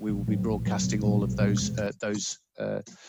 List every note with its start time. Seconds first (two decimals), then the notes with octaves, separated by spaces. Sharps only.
0.09 A#1
0.28 A2 F#3
0.47 A#1
0.65 A2 F#3
0.84 B1
1.03 A#2 G3
1.22 B1
1.40 A#2 G3
1.59 E1